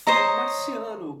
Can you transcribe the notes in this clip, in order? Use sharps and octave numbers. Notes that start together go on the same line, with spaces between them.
C5 C#5 D#5 A#5